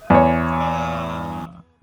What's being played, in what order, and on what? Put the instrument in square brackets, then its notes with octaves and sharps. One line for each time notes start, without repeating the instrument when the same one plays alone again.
[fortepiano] E2 C#5